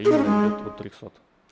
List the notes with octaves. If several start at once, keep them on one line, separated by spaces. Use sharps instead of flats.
G#4
D#4
C#4
G#3